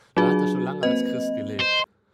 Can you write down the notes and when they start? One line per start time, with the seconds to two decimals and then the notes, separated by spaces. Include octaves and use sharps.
0.17 F#3 D4 F4 F#4 G#4
0.83 A#3 C4 B4 D#5
1.60 C5